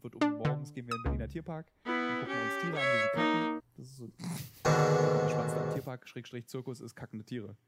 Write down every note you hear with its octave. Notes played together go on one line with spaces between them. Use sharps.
D4
D3
D#6
C#2
B3 E4
C#4 G4
C#5 E5
A#3 D#4
D#2 G#2 B2 D3